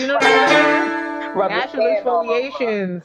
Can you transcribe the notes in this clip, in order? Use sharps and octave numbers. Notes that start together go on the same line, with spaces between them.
C4 A4 A#4
D4 E4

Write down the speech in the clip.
You know what I'm saying? Rub your Natural skin all over. exfoliations.